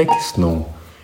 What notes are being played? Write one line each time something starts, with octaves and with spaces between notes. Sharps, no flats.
G#5 A#5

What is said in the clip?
é que isso não,